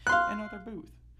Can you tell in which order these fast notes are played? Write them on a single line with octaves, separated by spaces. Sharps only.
F#6 C6 F5